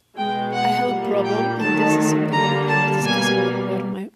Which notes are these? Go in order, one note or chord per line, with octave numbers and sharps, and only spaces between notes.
B2 G#3 G5
F#5
A#2 G3 A#3
G5
D#3 F#3 A3 A5
D3 G3 A#3 A#5
A5
B2 G3 A#3 G#5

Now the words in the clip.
I have a problem, and this is something I, I was discussing with one of my